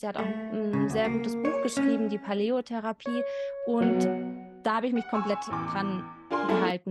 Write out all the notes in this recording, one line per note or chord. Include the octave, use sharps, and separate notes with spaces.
A3
C#3
D2
A#3
C#5
C#4
C#5
F#3 B3 F#5
F#5
G#5 C#6 E6
A1 E2 D6
D4 F4 A#4 G#5 C6
G#3 A3 B3 E4 F4 A4